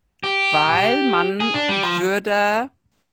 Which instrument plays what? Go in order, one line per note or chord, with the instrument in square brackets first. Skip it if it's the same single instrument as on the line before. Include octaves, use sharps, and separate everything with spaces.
[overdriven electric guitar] G4
G#4
D4
G3
F3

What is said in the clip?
weil man würde